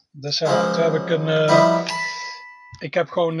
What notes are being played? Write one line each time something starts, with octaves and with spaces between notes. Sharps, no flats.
C#2 F3 F#3 G#3
F3 G3 B3 D#4 E4
A5 B5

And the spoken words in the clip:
Dus ja, toen heb ik een. Uh, ik heb gewoon.